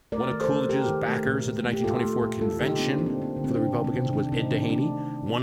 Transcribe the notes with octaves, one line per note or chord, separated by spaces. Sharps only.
A3 A#4 D5
D#3
A4 C5
A3
A3 G4 A#4
D#3
A3
A#2
A#2
A3
G4
A#2 F4 A4
A3
A#2
G3 F4 A4
F4
D3 D#4 G4
A#3 C4
A#3 D4
C4
D3 C4
D3
C4
C3 D4
D#3
C4
C3
D#3 D4
C3 C4 D#4
D#3 D4
A3 D4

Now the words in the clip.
one of Coolidge's backers at the 1924 convention for the Republicans was Ed Doheny, one